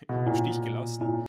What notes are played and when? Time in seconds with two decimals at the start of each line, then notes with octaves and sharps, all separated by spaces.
0.09 B2
0.26 A#2
1.01 A#2